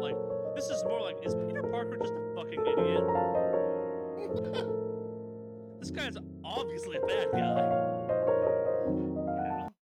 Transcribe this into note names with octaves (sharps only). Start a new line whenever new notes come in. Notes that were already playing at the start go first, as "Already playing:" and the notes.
Already playing: A#2 F#3 A4 C5 F#5
A#4 C#5
C#5
D#5
C#5
D#5
A#4 C#5
A2 F3 A4 C5
A#4
A#4
A4
A#4
F#2 F3 A4 C5
A#4 C#5
A#5
F5 A5
C5 D#5
A#4 C#5
A2 F3 A4 C5
A#4
A4
F2 D#3 F#3
A#4
C5
A#4
A4 C5
A#2 F3 F#5
F5
D#5
C#5 F5
C#5 F5
C5 D#5
C5
A#4 C#5
D#5
A#4 C#5
C5 D#5
F2 D#3 F#3
D#5
F5
F#5
A5